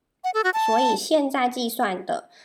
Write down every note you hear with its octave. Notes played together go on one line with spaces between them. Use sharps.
F#5
A4
F#4
A5